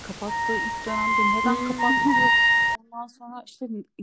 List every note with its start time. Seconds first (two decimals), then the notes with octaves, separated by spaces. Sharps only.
0.29 A#5
0.89 C6
1.80 A#5
2.10 A#5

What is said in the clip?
Kapattığı ilk dönemde neden hmm. kapattı? Ondan sonra işte